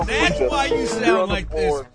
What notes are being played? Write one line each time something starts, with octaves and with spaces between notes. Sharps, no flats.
A3
D5
E4
A#4
A3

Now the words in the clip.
Out. That's why you sound like this.